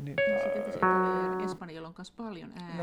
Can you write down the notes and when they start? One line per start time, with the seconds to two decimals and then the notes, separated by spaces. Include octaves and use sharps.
0.18 C#5
0.83 F#3